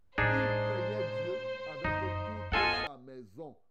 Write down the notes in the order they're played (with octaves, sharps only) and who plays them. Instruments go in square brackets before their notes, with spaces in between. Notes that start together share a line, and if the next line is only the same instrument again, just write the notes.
[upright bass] A2 G#3 [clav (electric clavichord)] D4 D#4 G#4 [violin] C5
[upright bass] F#2 [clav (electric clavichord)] D#4
[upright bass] B3 [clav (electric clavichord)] F4 A4 F#5 [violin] D#5 G#5